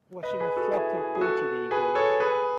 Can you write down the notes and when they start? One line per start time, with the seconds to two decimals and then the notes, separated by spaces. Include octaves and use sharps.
0.23 B4 D#5
0.40 G#4 B4
0.56 F#4 A4
0.73 E4 G#4
0.97 E4 G#4
1.15 G#4
1.21 F#4 A4
1.71 G#4 B4
1.95 A4 C#5
2.20 G#4 B4